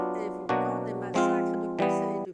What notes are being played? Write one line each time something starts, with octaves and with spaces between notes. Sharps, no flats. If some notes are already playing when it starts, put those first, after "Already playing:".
Already playing: F#3 B3 D4 F4
B2 F#3 A#3 D4 F#4
F3 G#3 C4 F4
E3 G3 B3